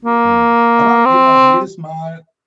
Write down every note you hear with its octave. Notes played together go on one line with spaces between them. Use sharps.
A#3
C4